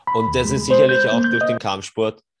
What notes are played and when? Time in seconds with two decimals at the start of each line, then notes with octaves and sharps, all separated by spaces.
0.07 B5
0.28 D#2
0.45 G#3
0.70 C5
0.89 G6
1.12 A#3
1.24 G6
1.41 D#5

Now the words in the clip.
Und das ist sicherlich auch durch den Kampfsport